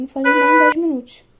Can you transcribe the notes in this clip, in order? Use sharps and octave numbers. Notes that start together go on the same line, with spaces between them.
B4